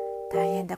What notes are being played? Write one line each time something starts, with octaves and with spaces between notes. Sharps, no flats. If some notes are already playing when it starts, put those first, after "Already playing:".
Already playing: G4 A#4 D5 G5
G4 A#4 D5 G5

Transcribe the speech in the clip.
大変だ。